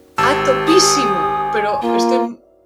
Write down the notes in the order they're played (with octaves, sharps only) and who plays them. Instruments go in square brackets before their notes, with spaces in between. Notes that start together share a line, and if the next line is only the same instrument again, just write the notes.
[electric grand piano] G#1 A5 E6 [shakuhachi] G4
[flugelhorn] G#5 [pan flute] D#6
[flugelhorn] A#3 [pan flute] F4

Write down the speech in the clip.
a topísimo, pero estoy...